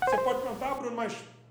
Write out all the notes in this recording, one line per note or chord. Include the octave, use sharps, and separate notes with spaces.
F#5
C5
G#5
C5